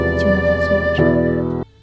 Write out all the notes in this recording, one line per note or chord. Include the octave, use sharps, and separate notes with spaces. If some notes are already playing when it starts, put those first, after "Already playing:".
Already playing: E1 E2 C3 F3 B3 D5
E2 B2 B3 E4 G#4